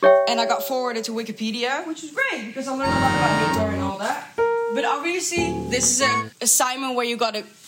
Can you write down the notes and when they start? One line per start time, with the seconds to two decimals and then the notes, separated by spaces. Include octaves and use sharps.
0.03 G4 C#5 E5 G5
2.84 F1 G2 D#3 A#5
3.12 D3
3.49 F#2 C#4
4.38 A#4
5.36 D#1 F#3 G#5
6.00 A2 C#6